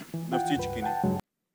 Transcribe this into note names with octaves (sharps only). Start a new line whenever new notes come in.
E3
F4 F#5 G5
C#2 G2 B4
F#5 G5 A5
G2 C#3 F#3 G#3